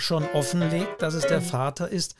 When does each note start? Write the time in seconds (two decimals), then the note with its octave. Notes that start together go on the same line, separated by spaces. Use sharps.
0.20 F#3 F4 A4
0.61 D3 G3 D4
0.78 E3 G3 G#3 E4
0.99 A#3
1.20 E3 A3 C#4 G#4
1.37 F#4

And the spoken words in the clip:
schon offenlegt, dass es der mhm. Vater ist.